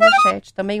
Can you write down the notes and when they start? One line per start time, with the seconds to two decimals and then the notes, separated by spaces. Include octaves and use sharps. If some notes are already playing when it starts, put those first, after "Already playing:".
0.01 E5
0.07 F6
0.13 G5
0.18 D#6